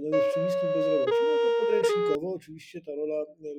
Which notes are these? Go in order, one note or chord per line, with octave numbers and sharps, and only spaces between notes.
C#5
C#5
G#4
A#4
A#4
G#4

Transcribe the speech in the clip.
No jest przy niskim bezrobociu, no to podręcznikowo oczywiście ta rola,